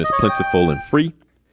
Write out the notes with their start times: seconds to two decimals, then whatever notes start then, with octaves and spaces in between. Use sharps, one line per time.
0.04 D#5
0.12 C#5
0.21 D#6
0.29 G5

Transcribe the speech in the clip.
is plentiful and free,